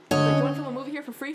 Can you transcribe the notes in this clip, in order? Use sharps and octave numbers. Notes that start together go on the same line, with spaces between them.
D3 C#5 D#5
C#4